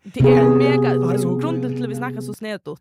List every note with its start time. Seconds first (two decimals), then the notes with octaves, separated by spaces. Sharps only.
0.20 C3 B3 G#4